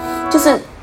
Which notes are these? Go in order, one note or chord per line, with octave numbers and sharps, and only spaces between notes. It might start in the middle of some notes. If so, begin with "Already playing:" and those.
Already playing: B3 E4
C#5